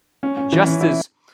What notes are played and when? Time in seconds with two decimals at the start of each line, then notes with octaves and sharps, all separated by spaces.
0.23 C#4
0.37 C#4
0.52 E3
0.67 C#4
0.81 E4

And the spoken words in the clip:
Just as